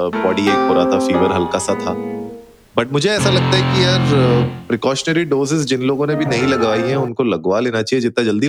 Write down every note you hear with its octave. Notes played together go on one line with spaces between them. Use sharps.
A3 E4 A#4
C4 G4 C5
F2 G#4 D5
A2 G#3 A#3 B3
F2 C3
D#3 A#3 D#5
C#2 G#2 D3 F#3 A#3
F2 G#3 B3 A4 F6 A6
G5 G#5 D#6
A#2 A#3 C4 C5 A6
D3